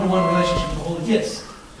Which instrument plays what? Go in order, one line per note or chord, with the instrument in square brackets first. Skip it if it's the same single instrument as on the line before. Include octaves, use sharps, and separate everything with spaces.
[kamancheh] E5 C6